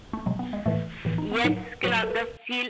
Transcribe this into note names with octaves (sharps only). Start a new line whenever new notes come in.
A3
B2 F#3 G#3
B3
G#3
A2 E3 A3
A2 E3 B3
D#4
B3
A2 F#3 D#4
A2 F#3 F#4
A4
B4